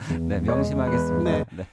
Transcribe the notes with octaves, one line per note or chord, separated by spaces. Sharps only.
E2
G#3 C#5
E2 B4
G#3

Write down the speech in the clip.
네, 명심하겠습니다. 네.